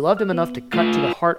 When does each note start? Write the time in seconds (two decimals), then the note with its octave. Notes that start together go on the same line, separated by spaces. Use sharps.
0.17 F6
0.33 B3
0.74 A3 F4 B4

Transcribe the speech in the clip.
loved him enough to cut to the heart